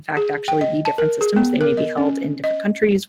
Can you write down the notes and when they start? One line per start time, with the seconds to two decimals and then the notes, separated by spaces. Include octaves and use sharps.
0.17 G#4
0.48 G5
0.61 D#5
0.85 A5
0.98 A#4
1.21 G#4
1.36 B3
1.61 A#4
1.77 D#5
1.97 C#4
2.44 D#5